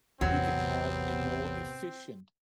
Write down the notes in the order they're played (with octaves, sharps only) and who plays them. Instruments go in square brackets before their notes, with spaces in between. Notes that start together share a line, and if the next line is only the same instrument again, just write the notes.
[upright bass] A1 E2 [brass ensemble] C3 B3 [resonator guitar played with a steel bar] F#3 [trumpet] C4